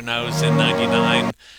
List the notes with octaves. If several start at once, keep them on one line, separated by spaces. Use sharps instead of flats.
F#2 D#3 A#3 C#4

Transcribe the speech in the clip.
No's in 99